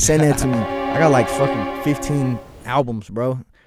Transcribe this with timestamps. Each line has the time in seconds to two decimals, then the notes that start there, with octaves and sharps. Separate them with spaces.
0.26 C#4 F4 G4 C#5 D5